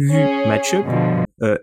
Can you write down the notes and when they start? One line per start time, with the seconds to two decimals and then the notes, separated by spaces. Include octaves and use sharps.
0.11 C#4 G#4
0.84 G2 B2 D3 F3